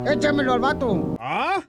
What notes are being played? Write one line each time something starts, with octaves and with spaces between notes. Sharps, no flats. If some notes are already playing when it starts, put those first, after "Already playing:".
Already playing: B2
G3 A#3 D#4
B2
G3 A#3 D#4
F2
C3 D#3 F#3 A#3